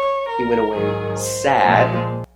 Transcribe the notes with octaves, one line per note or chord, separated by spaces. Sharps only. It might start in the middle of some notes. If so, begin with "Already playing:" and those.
Already playing: C#5
A#4
G#2 D#3 F#3 G#4
C5
A#2 F3 G#3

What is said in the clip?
He went away sad